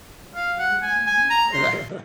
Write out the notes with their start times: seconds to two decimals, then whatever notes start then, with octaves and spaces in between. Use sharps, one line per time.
0.35 F5
0.59 F#5
0.82 G#5
1.07 G#5
1.30 A#5
1.53 C6